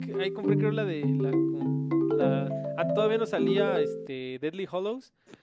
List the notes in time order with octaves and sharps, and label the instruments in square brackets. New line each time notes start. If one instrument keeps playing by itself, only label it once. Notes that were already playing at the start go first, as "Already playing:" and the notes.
Already playing: [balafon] E3 C4
G4
D3 G3 D4 G4
D3 C4
G4
E4
D3 C4
E4
G4
A4
D3 G3 C4 C5
E5
D5
E3 C4 E5
D5
A4
A4
E3 A3 C4 G4
G4
A4
C5
A4